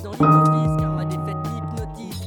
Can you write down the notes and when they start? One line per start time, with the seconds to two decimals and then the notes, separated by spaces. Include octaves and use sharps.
0.20 D#3 D#6